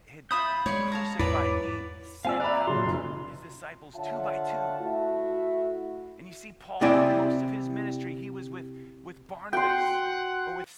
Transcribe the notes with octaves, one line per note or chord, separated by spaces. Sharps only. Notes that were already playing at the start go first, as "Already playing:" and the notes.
F4 E5 B5 D#6 G6
G#3 C#5 D5 C6
F5 A5 A#5
E2 G#2 E4 B4 C#5 D5 B5
C4 F4 D5 F5 G#5 E6
D5 E5 A#5 B5 F#6
A#2 C#3 F#3 C6
F1 F2
D3 F4 C#5 E5 F#5 A5
A3 E4 F#4 E5
C3 C4 E4 D5 G#5
F#4 F#5 G5 C6